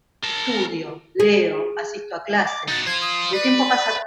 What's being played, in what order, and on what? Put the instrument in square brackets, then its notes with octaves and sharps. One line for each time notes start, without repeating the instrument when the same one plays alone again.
[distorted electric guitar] A#4 A5
[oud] G#4
[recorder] D6
[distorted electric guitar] D#4 F#4 [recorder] A6
[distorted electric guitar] F4 C5 [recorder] G#6
[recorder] D#6
[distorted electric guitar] B4 [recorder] D5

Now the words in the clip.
Estudio, leo, asisto a clases. El tiempo pasa